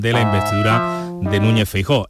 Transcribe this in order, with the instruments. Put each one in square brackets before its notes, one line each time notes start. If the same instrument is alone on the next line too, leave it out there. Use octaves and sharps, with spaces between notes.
[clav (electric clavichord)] G#2 [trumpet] E5
[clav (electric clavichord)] F3
[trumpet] G3 [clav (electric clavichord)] D#4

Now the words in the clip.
de la investidura de Núñez Feijó.